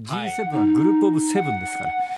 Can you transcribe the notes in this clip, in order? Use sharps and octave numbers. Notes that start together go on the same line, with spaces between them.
F#5
D#4
F#5